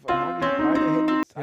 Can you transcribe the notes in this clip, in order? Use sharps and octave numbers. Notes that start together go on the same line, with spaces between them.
C4 F4
C4 C#4
D#4
C4 D#4
C4